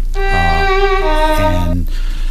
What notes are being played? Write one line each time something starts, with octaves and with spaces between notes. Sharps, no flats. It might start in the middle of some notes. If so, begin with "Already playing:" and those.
G4
D#4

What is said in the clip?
uh, and